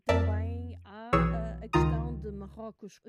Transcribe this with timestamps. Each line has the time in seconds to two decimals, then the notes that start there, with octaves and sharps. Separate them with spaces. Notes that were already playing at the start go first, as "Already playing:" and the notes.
0.09 F2 A#4 D5 E5 A5
1.13 B1 E3 G#4 C#5 C#6 E6
1.73 C#2 D#3 F4 A#5 D#6